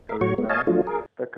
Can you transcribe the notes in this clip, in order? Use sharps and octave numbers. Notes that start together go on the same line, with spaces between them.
A#4 E5 F5
A2 F#3 F#4 C#5 C#6
G#3 B3
C#5 D#5 F5 G#5 A5
F3 F#3 A3 D4 F4
G#4 A#4